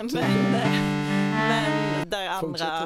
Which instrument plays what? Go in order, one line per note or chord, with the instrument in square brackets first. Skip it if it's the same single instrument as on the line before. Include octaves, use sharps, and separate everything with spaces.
[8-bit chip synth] C3 C4 [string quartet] G3
[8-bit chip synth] D3 D4 [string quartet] G3
[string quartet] G3
A3
D#4